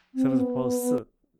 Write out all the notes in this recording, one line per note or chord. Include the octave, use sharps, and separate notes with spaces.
C4
B3